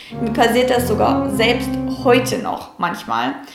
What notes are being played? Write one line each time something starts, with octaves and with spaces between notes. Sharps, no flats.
D2 C#3 A#3
B3
F2 C3
C#4
C#2 C#3 C4
C#2 B2 C4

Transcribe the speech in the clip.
Mir passiert das sogar selbst heute noch manchmal,